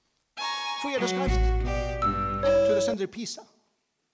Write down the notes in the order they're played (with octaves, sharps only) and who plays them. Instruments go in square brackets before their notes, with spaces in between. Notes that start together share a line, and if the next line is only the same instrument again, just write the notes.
[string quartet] G#5 A#5 C#6
F#3
[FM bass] A1 [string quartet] F#4
[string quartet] B2 G4 D5
[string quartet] G2 [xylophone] E6
[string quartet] E4 [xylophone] C#5